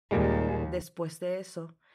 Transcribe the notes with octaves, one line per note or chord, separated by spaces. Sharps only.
D#2 A#2 G3 G#3